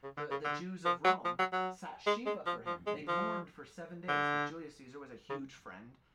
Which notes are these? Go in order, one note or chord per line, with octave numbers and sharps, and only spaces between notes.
C#3
D3
C#3
D3
F3
F#3
F3
F#3
F#3
G#3
G#3
F3
F3
G#3
F3
D3
C#3